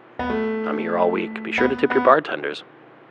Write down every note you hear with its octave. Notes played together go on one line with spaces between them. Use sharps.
B3
A3
B3
B3